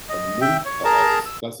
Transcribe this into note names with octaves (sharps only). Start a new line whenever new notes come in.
D#5
E5 G5
C#5
G#4 A#4 A5 A#5
E6